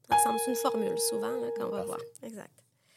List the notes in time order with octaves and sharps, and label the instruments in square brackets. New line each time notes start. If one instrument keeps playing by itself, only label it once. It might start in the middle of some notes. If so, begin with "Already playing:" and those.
[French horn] A#4 [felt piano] G#5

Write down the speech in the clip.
Ça ressemble à une formule, souvent, qu'on va Parfait. voir. Exact.